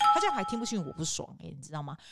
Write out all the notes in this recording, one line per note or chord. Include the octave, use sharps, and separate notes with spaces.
G#5 E6